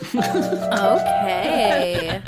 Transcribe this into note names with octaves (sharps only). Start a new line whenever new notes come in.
B2 F#3 A3 F5 G5
D#5
D5
D5 E5
E5 F#5
F5 G5
G5
G#5